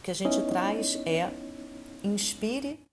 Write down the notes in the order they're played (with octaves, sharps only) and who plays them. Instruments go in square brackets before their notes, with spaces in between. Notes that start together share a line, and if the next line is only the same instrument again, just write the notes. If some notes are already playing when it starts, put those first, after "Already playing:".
[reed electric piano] B3 C#4 D#4 E4 C#5 D#5